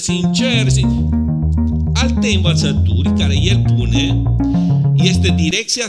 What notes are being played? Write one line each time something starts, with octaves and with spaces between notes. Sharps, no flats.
F3
F3
A#3
C3
C2
A#3
D#2
A#3
D#3
D#2
A#3
D#2
D#2
A#3
G#3
F2
D#3
G#3
F2
F2
G#3
F2
A#1
A#2
A#2
A#1
C#4
A#1
A#1
C#4
F3
C#3
C#3
F3
F2
F3